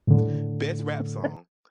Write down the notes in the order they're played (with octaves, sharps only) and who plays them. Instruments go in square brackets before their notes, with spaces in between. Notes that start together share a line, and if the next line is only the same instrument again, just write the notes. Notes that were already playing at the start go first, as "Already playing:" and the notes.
[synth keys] A2 D3